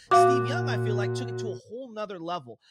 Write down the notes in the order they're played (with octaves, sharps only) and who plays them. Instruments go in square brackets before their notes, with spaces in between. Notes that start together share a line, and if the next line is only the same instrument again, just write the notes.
[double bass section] A#2 [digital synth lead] F#4 [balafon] F5 D6